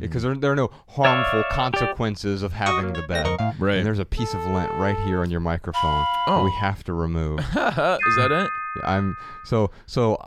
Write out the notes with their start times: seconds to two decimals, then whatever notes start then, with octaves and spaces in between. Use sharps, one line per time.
1.05 C#5 D5 E5 F5 C#6
1.74 G4 D5
2.66 F#4 D#5 C#6 D#6
2.82 F#3 A#3
2.95 C#5
3.12 A3 C4 A#6
3.24 F2 A#4 D#5 C#6
3.38 A2 F5
4.18 A4
5.74 F5 B5
7.99 D#6 G6 A6 C7 D#7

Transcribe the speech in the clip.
because there, there are no harmful consequences of having the bed. Right. And there's a piece of lint right here on your microphone that Oh. we have to remove. Is that it? Yeah, I'm so so.